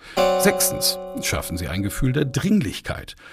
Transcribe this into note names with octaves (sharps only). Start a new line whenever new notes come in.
F#3 C4 D5 F5 F#5 A5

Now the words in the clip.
Sechstens. Schaffen Sie ein Gefühl der Dringlichkeit.